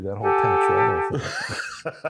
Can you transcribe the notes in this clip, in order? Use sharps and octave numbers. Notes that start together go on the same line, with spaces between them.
G4 A4 F#5 G#5